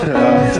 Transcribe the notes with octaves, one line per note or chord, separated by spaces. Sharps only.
B3 C#4